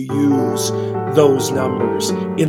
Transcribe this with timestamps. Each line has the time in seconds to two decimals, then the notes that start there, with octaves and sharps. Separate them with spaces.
0.09 A2 G4
0.31 F#4 A4
0.38 G3
0.52 F#4 A4
0.66 A2
0.74 G4
0.94 F#3 F#4 A4
1.07 G4
1.15 F#4 A4
1.22 D#3
1.36 G4 A#4
1.51 G2
1.58 A4 C5
1.80 A3 G4 A#4
2.09 F#3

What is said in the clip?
use those numbers in